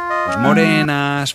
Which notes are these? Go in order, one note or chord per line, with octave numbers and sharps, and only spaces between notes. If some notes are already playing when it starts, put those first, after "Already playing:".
Already playing: F4
D#5
C#4
F3 G#3 F#5
F#4